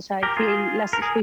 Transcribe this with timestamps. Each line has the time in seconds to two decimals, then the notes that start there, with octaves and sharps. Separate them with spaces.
0.23 G4 A#4
0.37 F4 G#4
0.93 A#4
1.02 G#4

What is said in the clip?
sea, fui, las, fui